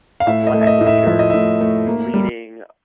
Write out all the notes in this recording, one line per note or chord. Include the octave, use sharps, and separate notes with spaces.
F5
A2 E5
D#5
A3
E5
D#5
A2
E5
F3 E5
D#5
A2 E5
A3
A#3
G3